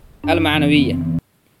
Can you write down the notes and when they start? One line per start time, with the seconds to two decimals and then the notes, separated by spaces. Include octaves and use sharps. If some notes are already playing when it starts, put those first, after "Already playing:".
0.24 F#2 D4
0.50 C#3 E3
0.58 C4
0.75 F#2 B3
0.93 C4
1.01 E3